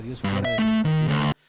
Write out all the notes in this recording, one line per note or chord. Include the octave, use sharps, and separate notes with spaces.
G2
E5
A3
D#3
D2